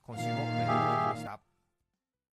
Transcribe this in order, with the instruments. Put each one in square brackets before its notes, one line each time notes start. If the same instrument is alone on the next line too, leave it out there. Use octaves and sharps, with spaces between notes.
[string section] A#2 D#3 F5
[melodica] G4 G#4 E5